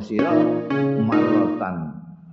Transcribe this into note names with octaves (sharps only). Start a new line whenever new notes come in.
C#4
A#2 D#4
C#3 C#4
A#2 D#4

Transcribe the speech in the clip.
sira marratan